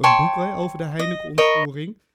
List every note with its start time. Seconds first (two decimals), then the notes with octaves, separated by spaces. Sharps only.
0.04 C#5 G5 A5 C6
0.99 D#5
1.38 A#4 C#5 D#5 B5